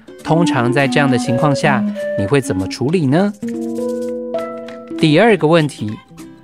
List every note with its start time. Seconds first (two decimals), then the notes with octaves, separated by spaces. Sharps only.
0.25 D4
0.56 F4
0.83 B3
1.26 C#5
1.63 G#3
1.95 D5
2.43 C#4
3.43 A#3
3.54 E4
3.78 B4
4.34 E5
4.91 E4